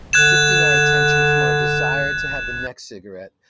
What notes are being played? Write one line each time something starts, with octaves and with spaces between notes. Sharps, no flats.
D3 F#6 G#6 E7